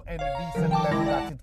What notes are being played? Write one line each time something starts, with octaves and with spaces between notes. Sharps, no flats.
C#5 F5
A#5
D3 E3 F#3 A#4
G5 A5 D6
D#3 G#3 E4 A#6
D5 F#5 A5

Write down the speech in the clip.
any decent level that it